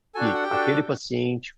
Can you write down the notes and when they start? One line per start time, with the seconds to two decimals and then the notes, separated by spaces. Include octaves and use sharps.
0.15 D4 F#4 A4 G#5
0.25 G5
0.34 F#5
0.43 G4 G5
0.50 D4 F#4 A4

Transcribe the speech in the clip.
que aquele paciente